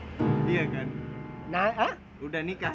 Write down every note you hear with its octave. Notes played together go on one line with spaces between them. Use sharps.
B2 D3 D#3 G#3 A#3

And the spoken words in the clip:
Iya kan? Nah, ah? Udah nikah